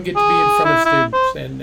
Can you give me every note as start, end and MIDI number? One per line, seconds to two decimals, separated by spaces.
0.16 0.60 68
0.65 0.83 64
0.85 1.04 64
1.13 1.28 72